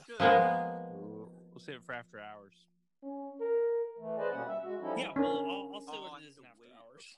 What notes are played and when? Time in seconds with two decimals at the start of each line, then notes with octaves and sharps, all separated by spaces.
0.20 F3 G#3 A#3 B3
3.02 C#4
3.40 A#4
3.98 E3 A3
4.17 G#4 B4 C5 D5 D#5
4.31 B2 G3 A#3 C#4 F#5
4.47 E5
4.63 G#3 F#4
4.80 F3 G3 C#4 D#4 E4 A4
5.16 C#4 D4 A#4